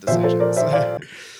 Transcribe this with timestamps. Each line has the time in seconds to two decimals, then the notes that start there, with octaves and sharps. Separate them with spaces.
0.07 A#2 F3 C5 E5
0.23 A4 C5
0.40 A#4 D5
0.56 C5 E5
0.73 D5 F5